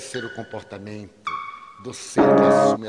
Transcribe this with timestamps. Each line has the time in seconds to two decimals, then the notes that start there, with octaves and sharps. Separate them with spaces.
0.14 F#6
1.27 C#6
2.18 G#2 C#3 G3 C#4 D#4